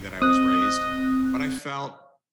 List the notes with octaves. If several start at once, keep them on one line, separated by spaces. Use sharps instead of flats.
C4 D#5 D#6 F#6